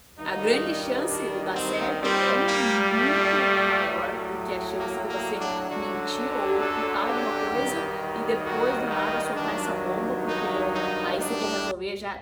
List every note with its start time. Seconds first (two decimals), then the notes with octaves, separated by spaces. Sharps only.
0.18 G2 D#3 G3 D#4
1.09 D4
1.55 C4
2.01 A#2 G3 C4
2.47 A#3
2.93 A3
3.85 A2 F#3
4.77 A#3
5.07 A#3
5.38 D4
5.69 F#2 D3 F#3 F#4
6.61 A4
7.07 G4
7.52 G2 D#3 F#3
8.44 F#4
8.90 D#4
9.36 G2 D#3 F#3 D4
10.28 D#4
10.74 D#4
11.20 A2 G3 D4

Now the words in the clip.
a grande chance de dar certo é muito maior do que a chance de você mentir ou ocultar alguma coisa e depois do nada soltar essa bomba, porque aí você quer resolver já.